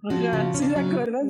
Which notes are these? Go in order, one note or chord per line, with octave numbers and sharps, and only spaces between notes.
F3 F#4
C#3
C#3 C#4
D4
C#4
F#3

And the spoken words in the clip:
Ajá. ¿Sí se acuerdan?